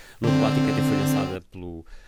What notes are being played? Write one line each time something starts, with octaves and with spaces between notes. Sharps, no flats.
D3 C4